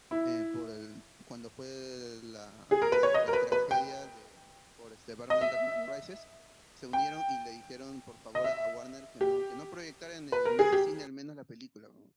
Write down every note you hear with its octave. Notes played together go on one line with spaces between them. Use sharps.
E4
G#4
A#4
B4
C#5
D#5
A#4
B4
B4
G5
D#5
E5
G5
D#5
E5
G4
B4
A#4
G#4
G4